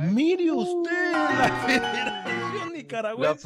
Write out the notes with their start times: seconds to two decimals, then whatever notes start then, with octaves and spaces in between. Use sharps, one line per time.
1.13 F#5 G5 C6 F6
1.29 G2 B2 A#6
1.62 A#4 F#5
1.82 F#5 G#5 F#7
2.25 A#2 A#3 B6
2.42 C#6